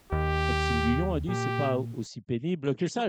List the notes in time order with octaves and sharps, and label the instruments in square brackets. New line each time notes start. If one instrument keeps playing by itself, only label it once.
[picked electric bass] D#2 [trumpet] G4
[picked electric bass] A#2 [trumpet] G4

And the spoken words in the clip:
Maxime Guyon a dit c'est pas aussi pénible que ça.